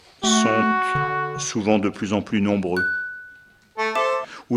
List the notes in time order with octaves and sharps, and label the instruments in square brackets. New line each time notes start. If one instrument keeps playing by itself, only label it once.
[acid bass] A3 [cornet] F#4
[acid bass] D3
[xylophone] F#6
[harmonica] A3 A4
[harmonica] A4 C5 [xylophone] E5 D6 E7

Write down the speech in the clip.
sont souvent de plus en plus nombreux, où